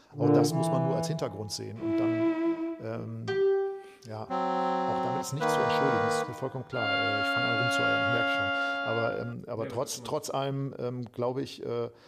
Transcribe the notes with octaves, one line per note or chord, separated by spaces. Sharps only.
A#2 D3
E3
E4
G4
F#3 C4
D#3 A#3 B4
C#4 F5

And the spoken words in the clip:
auch das muss man nur als Hintergrund sehen. Und dann, ähm, ja, auch damit ist nicht zu entschuldigen, das ist mir vollkommen klar. Äh, ich fange an rumzueiern, ich merke schon. Aber, ähm, aber ja, trotz, trotz allem ähm, glaube ich, äh,